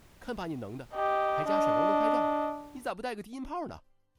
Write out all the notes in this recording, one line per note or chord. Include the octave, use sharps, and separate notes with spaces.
G4 D#5
D4 D#5